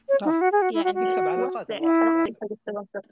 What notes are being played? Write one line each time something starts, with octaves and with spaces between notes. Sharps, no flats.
C#5
D#4
E4
F#4
G#4
F#4
E4
F#4
F#4
E4